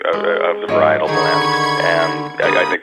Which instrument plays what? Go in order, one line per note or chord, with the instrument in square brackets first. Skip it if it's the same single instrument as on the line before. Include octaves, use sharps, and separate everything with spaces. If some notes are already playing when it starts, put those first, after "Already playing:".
[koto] G#3
[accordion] G#2 [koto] F3 F#3 [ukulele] C#5 D#5
[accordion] D3 [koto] D#3 D#4 G#4 [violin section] B5 C#6 G#6
[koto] D3 G3 A#3 [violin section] B5 D#6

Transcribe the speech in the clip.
uh, of the varietal blends, and I, I think